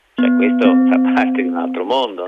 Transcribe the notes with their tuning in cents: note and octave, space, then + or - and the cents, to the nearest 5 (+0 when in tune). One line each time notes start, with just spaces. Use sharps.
B3 +15
C4 -25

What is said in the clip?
cioè questo fa parte di un altro mondo,